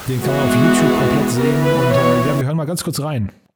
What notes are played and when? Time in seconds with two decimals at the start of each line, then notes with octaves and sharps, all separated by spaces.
0.22 E3 G#3 B3 F#4
1.35 E3 B3 A#4
1.65 B4
1.92 C#5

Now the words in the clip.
Den kann man auf YouTube komplett sehen. Und äh, ja, wir hören mal ganz kurz rein.